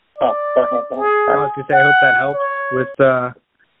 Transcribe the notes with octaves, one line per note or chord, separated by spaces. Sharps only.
D5
G#4
F#5
C#5